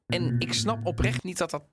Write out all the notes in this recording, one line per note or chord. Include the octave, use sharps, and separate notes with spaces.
A#2
B2
A#2
A2
B2
A#2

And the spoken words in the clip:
En ik snap oprecht niet dat dat.